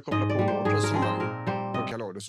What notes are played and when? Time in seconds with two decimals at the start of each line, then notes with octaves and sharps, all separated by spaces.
0.11 G#2 D#5
0.30 D5
0.39 G3 A#3
0.48 C5
0.65 G#2 G#4
0.83 A#4
0.93 F3 G#3 C4
1.02 C5
1.20 A#2 A#4
1.47 G3 A#3 C5
1.74 C3 D#5